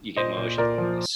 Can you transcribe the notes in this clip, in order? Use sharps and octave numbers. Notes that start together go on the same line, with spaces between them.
A#2 C5 D#5
A#2
A#2 A#4 D5
F3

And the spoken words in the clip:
you get motion